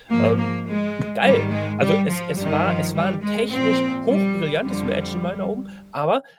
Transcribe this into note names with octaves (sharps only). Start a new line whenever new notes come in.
G#2 F3 A#3
A#3
G#3
G#2 D#3 G3
G#3
G3
F3
G2 G3
D#3
F3
G3
G#3
A#2 F3 C4
G3
F2 D3 F3 G3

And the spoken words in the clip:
Ähm, geil. Also, es es war es war 'n technisch hochbrillantes Match in meinen Augen, aber,